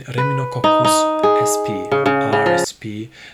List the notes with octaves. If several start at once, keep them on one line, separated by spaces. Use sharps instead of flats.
B4
D#4
D#4
G#4
C#3
C#3
C#3
F3